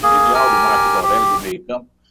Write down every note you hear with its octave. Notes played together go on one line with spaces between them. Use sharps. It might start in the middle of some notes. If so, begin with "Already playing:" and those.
A#3 G#4
G4 A#4 G#5
G4